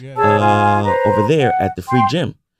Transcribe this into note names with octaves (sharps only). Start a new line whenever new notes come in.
G#4 C#5 A5 E6
F4 G#5
B4 C5 A#5
F#5
G5 C6